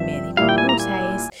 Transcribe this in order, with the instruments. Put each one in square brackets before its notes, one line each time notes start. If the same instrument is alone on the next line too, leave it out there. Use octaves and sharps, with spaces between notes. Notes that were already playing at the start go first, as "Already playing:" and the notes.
Already playing: [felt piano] G2 F3 C4 [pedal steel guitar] E5
[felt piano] A#2 G3 A#3 E4 [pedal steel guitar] F5
[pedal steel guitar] G5
G#5
A#5
G#5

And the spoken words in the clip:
médico, ¿no? O sea, es,